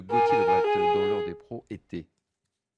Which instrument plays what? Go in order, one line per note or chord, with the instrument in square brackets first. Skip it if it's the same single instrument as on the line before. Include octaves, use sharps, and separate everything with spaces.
[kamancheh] A#4 [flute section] G#5
[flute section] G#5
G#5
[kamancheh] G#4 [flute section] G#5